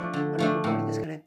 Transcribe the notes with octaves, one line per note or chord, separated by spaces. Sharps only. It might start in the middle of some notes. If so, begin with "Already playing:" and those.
Already playing: F3 A3 D4
D3
F3 A3 D4
A2